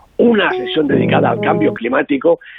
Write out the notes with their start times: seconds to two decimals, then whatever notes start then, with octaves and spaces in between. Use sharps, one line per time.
0.50 F#4
0.89 A1 A#2 E3 G3
1.36 G#3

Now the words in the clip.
una sesión dedicada al cambio climático